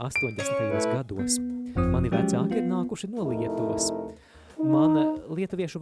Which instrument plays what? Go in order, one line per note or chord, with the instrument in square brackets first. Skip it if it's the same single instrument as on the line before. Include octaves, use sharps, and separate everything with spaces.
[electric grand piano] D7
[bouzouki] C#4 C#5
[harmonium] A3 E4 B4
[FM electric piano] B3
G1 F2 F3 C4 D#6
F3 F#3 G#3 C#4 G4
B3 F4
[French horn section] F2 C3 A3 D#4 E4 A#4
D#4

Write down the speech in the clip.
80. gados. Mani vecāki ir nākuši no Lietuvas. Mana lietuviešu